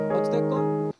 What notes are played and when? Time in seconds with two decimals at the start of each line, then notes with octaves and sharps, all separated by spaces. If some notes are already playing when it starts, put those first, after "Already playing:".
Already playing: D#3 G#3 A#4 C#5 D#5
0.10 G#3 G#4 C#5
0.33 D#3 A#4
0.56 D#3 G#4